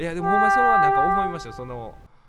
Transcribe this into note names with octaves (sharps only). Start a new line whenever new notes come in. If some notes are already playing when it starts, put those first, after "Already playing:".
G4